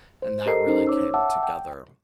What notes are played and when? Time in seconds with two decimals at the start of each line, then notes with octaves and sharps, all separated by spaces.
0.22 C5
0.46 G4 A4 A#4 D#5 A#5 C7
0.67 C#4 D#4 C5
0.87 C#5 D6 E6
1.14 E5 F#5 A5 D6 E6
1.43 G5